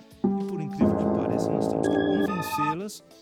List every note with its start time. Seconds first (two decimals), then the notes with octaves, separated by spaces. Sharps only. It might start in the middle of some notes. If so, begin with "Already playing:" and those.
0.24 G3
0.81 A1 F2 G#2 G#3
1.84 D4 G4 G#6
2.28 A5 D#6